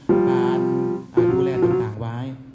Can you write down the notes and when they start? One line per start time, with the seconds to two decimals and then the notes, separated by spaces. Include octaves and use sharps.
0.09 F3 G3
1.17 F3
1.29 F#3
1.54 F#3
1.62 F3
1.71 F#3